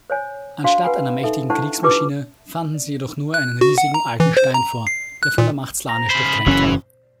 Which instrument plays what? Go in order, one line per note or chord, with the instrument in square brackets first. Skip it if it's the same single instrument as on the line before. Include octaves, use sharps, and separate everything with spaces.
[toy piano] C5 C#5 G#5
D4 F#4 C5 F5 C6
B4 F#5 G#5 B5
D#4 A4 E5
D4 E4 C5 F#5 A5 C#6
D4 F4 G4 B4 D6
[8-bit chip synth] F#6
F#4
F#5
A#5
E3
C5
A#5
C7
F#6
A#2
[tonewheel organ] A#5
[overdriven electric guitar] C#3 C5 [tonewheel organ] B5
[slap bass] F#1 C#4 [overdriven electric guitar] E3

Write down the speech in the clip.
Anstatt einer mächtigen Kriegsmaschine fanden sie jedoch nur einen riesigen alten Stein vor, der von der Macht Slanisch durchtränkt war.